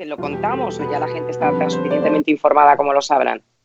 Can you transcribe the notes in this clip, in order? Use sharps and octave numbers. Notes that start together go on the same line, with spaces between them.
E2 B2 G3 F4
G4
A4
B2 B3 B4
F2 D3 G3 B3 B4
C5
D5
F3 A3 C5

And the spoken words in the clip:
¿Lo contamos o ya la gente está tan suficientemente informada como lo sabrán?